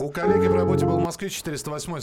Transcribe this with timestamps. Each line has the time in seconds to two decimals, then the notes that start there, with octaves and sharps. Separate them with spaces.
0.23 G#4
0.27 F#2 A4
0.45 G#4
0.64 C#3 E3
0.81 F4